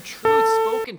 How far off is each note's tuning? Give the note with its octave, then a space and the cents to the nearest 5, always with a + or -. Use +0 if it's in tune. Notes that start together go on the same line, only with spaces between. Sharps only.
A4 +20